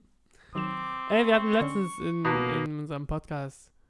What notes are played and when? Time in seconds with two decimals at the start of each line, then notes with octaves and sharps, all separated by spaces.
0.55 D#3 F#3 C4 D6 E7
1.20 C#6
1.61 D3 C#4
2.25 B2 A#3 A5 A#5 F#6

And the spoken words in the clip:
Ey, wir hatten letztens in, in unserem Podcast